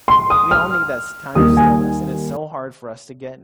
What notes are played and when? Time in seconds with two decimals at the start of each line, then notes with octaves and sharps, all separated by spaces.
0.08 C6
0.30 D#6
0.51 F6
1.35 D#2 D#3 G3 A#3 D#6
1.57 G#5